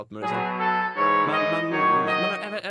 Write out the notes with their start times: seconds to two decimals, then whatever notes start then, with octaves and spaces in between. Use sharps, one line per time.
0.21 B2 F#3 G#4
0.59 A4
0.96 G#2 E3 C#5
1.33 D#5
1.70 F#2 D#3 F#3 C#5
2.07 D#5